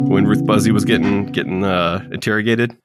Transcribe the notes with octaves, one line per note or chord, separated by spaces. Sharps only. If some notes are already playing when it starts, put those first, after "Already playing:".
Already playing: C#3 B3
E3
B3
B3
C#3
B3
B3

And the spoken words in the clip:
when Ruth Buzzi was getting getting uh, interrogated.